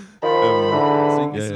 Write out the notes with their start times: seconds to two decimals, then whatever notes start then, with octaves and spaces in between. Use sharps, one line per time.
0.23 D#3 F3 B5
0.71 G#2 D3 E3